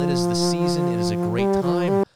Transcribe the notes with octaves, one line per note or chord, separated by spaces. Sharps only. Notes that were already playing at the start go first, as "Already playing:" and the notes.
Already playing: F3
G3
F3
G3